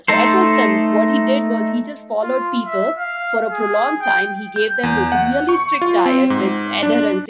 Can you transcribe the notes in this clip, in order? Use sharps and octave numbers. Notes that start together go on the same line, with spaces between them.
A3 D#4 A4 C5
F4
E5
F5
G#4
G5
G6
E2
F#5
C#6
F4
C4
G#2
D4